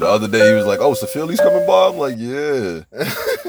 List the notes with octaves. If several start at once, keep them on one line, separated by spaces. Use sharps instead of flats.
A#4
C5
D5